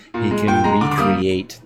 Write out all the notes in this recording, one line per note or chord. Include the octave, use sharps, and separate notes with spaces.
A#2
G#3
A#2 G5
G#3 A#5
D3 D6
D6
G3 A#3 D#6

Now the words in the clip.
he can recreate